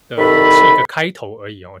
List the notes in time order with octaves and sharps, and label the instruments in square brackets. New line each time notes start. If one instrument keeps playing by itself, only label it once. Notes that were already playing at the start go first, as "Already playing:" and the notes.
[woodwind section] C2 D#3 A4 B5